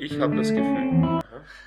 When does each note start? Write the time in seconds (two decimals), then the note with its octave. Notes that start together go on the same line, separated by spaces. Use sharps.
0.11 D3
0.32 A3
0.57 C#4
0.75 C4
0.91 E2
1.03 E4